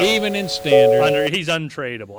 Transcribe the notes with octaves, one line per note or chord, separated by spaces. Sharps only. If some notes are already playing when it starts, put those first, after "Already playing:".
Already playing: A4 C#5 F#5
A4 C#5 F#5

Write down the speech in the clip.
Even in standard. under he's untradeable.